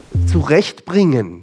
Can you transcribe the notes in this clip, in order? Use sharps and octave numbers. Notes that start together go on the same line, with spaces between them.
F2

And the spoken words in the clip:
Zurechtbringen.